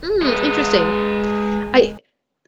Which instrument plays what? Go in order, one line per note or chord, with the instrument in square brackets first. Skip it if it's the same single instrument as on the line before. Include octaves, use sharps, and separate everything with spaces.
[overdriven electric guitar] G#3 B4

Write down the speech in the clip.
Mm, interesting. I,